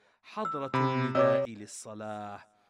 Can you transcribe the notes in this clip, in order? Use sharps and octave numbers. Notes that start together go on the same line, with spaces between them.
E6
C3 B5
C3 F#4 C#5 D#5 D6 E6